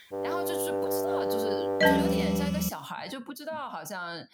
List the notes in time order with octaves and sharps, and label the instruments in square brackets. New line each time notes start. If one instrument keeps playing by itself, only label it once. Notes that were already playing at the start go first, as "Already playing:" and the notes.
[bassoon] G2
[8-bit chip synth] D#2 F3 G3 [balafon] C#4 B4 D#5